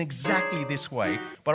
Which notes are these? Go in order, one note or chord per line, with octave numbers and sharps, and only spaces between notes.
F3 D4 D#4 G#4 C5 C#5
D#4 F#4 G4